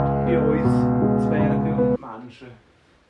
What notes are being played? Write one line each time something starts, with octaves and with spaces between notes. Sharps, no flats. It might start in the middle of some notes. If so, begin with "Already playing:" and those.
Already playing: C#2 G#3
B3
B2
G#3
C#2
B3